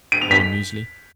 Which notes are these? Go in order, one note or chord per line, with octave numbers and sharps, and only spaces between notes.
D7
F7
B6